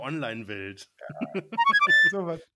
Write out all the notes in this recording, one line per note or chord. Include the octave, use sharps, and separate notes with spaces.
A#5
C#6
G#6
D6
A6